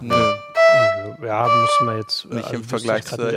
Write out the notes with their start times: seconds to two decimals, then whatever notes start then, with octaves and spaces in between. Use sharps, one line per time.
0.11 D5
0.56 E5
1.46 D5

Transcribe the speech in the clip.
Nö. Ja, müsste man jetzt. Nicht im wüsste Vergleich ich zur nicht.